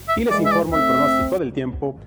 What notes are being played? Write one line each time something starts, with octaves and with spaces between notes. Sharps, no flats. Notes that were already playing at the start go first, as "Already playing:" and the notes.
E5
E3 G#3 D5
E5
D5
A3 C4 E5